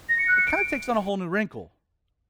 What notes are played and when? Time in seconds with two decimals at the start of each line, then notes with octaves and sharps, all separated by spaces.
0.09 A#6
0.19 C#7
0.28 F#6
0.38 C#7
0.47 D7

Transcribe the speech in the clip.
it kind of takes on a whole new wrinkle.